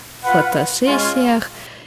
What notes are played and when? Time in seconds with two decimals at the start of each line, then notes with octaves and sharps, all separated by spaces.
0.23 F4 B4 F#5
0.85 G#3 C#4 F4